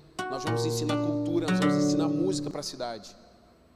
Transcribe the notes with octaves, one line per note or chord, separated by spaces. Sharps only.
F#4
A#2
D4
F#3
D3